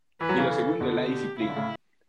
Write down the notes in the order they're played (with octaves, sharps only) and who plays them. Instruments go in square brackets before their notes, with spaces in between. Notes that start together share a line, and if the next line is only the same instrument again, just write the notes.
[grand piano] E3 [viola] B4
[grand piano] F#3
C#3 E3
[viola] A4
[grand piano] B2 D3
[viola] G4
[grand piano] C#3 [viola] E4
[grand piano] D3
A2 C#3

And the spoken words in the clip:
y lo segundo es la disciplina.